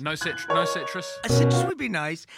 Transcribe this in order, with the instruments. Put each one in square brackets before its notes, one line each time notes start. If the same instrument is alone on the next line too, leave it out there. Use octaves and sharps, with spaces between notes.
[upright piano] F#6 G#6 F#7
A#4 C#5 D#5
[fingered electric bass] B2 [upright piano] C#4 [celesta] A#4
[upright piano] F4 F#4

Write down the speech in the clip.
No citr- no citrus. A citrus would be nice.